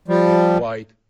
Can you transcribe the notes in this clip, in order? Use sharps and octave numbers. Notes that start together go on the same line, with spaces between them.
F3 G3